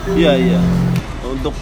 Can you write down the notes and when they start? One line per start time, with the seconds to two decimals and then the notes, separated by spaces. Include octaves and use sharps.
0.06 F3 G4
0.24 C4
0.41 F3
0.58 C3
0.74 C3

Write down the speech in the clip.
Iya iya. Untuk